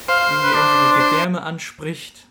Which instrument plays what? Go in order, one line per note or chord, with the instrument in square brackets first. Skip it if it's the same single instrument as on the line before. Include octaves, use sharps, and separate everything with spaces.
[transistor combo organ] C5 [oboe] F5
[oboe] F5
B4
D4
[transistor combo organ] C5